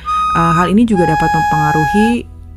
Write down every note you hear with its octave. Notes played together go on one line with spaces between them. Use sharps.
D#6
G#5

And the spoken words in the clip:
uh, hal ini juga dapat mempengaruhi